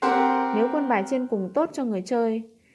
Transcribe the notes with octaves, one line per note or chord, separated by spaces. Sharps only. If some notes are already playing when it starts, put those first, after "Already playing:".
C4 G4 A#4 C5 F#5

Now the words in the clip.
Nếu quân bài trên cùng tốt cho người chơi,